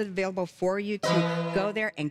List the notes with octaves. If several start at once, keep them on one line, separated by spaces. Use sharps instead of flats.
E3 B4 D#5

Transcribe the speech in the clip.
it available for you to go there and